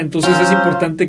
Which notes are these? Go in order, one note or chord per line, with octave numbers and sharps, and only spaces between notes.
F#3 C#4 F4 C5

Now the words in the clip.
entonces es importante